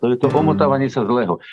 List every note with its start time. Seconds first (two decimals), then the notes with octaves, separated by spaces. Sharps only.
0.23 C3
0.30 D3
0.37 G2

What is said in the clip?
To je to omotávanie sa zlého.